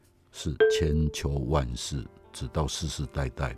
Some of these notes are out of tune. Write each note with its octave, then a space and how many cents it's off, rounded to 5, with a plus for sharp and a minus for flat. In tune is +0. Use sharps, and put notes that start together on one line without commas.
A4 -15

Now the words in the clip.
是千秋万世，直到世世代代。